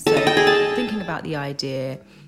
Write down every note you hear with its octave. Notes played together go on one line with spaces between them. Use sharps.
A4
D#5
G5
G#4
A5